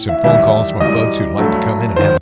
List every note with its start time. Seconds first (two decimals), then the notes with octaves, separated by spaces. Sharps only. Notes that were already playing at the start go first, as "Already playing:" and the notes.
Already playing: A2
0.09 E5
0.24 E2 D#3 G3 E5
0.80 F#2 E3 G3 D#5
1.38 G2 F#3 A3
1.96 D#3 F#3 C5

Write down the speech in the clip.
some phone calls from folks who'd like to come in and have a